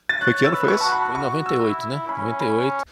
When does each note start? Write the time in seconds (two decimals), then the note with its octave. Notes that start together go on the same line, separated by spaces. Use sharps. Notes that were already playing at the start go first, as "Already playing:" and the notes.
0.09 A6
0.21 C#5 F#6
0.44 E6
0.53 B4
0.68 C#6
0.81 F#4 A5
0.92 B5
1.15 F#4 C#6
1.46 E6
1.62 E4
2.08 C#4 B5
2.40 B5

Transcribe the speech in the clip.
Foi que ano foi esse? Foi em 98, né? 98.